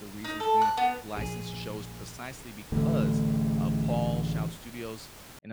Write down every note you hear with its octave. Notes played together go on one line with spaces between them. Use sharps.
D#4
A4
F#6
B3
A#1 G#4
A1 D3 A3